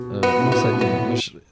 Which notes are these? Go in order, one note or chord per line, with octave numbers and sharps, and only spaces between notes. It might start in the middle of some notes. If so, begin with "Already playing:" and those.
Already playing: B2
B3
A2
B2 B3
A2
B2 B3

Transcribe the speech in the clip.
Uh, não sei também, mas